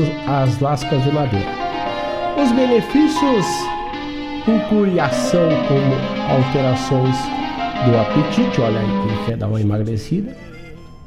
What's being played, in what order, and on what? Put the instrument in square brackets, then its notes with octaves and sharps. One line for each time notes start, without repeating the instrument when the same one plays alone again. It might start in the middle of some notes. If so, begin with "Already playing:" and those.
Already playing: [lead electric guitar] D4 [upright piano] D#5
[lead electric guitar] D#4 [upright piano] F5
[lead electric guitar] G4 [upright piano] G5
[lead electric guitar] G4 [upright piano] G5
[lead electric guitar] F4 [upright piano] F5
[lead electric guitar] D#4 [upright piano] G#5
[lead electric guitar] F4 [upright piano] D5
[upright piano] D#5
F5
[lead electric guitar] G4 [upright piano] G#5
[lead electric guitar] F4
D#4
F4
[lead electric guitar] G4 [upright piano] G#5
[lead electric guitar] F4 [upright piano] B5
[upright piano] G#5
[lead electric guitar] D4
[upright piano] D#5
[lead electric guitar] C4 [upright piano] D#5
[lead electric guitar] B3 [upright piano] D5
[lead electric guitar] C4 [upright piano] C5
[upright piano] D#5
[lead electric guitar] B3 [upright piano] D5
[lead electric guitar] G#3
G3
C4
[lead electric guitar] G#3 [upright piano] C5
[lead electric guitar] G#3 [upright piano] G#5
[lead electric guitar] B3
[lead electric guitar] C4 [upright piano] G5
[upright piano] F5
G5
G#5
[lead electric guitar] C4 [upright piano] G#5
[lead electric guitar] D4
[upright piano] G5
[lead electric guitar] D#4
[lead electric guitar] C4 [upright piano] F5
[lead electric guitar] G#3 [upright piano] D#5
[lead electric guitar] G#3 [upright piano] C5
[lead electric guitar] G#3 [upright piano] B4
[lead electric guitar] G3
[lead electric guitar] G3 [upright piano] B4
[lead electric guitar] G3
[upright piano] G#4
B4
[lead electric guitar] G3
G#3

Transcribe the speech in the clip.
as lascas de madeira. Os benefícios incluem ação como alterações do apetite, olha aí quem quer dar uma emagrecida,